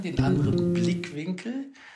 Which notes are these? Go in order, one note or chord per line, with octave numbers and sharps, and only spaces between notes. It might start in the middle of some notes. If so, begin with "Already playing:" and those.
C3
F#3
D3
G#2
F3